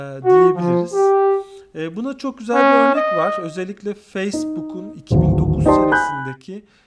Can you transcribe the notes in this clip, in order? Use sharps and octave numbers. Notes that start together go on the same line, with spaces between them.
F#4
F3
G4
C#4
D#5
D#4
D1 G#1 E2
D#4 G4 C5 D5 A5 C6
G#5 B5 F#6 G6